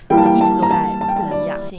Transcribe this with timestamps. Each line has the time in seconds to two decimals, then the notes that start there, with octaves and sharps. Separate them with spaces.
0.10 E3 G3 A#3 E4 G5
0.18 A5
0.26 G5
0.41 A5
0.63 A#5
0.71 A5
1.01 A5
1.08 G5
1.16 A5
1.31 D5